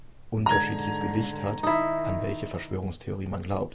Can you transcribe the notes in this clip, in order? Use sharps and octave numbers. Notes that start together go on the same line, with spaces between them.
G#2 D3 A#5 G#6
D#3 D#4 E4